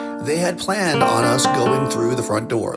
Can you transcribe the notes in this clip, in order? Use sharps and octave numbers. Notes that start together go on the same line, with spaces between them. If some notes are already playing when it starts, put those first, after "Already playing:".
Already playing: A#3 D4
A#3
C4
D4
C4
A3